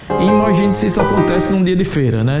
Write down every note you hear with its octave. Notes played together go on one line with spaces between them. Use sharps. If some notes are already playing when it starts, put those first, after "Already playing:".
D3 G3 G#4 C5
G#2 G#4 C5
F3
G#2
F3
G#2 G4 B4
F3 D#4 G4
D#4 G4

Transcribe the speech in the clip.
Imagine se isso acontece num dia de feira, né?